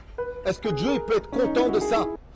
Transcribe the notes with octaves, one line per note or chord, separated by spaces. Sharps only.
B4
G#4
A#4
C#4
D#4
E4
F#4
G#4
E4